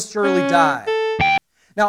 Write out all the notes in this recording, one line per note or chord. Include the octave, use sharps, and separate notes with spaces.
C#4
A4
D#2 G5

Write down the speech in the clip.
surely die. Now,